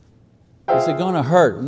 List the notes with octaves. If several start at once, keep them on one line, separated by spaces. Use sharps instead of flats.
F4 G#4 C5 E5 F5 G5